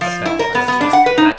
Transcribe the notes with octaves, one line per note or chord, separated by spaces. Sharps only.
F3
E4
A#4
B3
B3
D4
F#5
B4
D#4